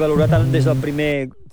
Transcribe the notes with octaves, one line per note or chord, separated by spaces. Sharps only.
E3
A#2
D#3
A2
C3